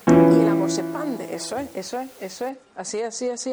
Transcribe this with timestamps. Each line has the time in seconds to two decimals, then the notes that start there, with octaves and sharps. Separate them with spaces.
0.07 E3 F3 C#4